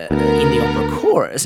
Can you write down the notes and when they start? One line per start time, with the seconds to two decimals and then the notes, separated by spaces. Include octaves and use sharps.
0.11 D2 B3 A#4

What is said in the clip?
a, a in the opera chorus.